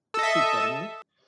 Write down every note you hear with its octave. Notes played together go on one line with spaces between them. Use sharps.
A4 D#5 E5